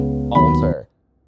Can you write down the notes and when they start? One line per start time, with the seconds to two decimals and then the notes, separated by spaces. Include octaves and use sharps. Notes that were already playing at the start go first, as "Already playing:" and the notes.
Already playing: C#2 C#3 B3
0.35 D#2 D#3 F#3 B3 B5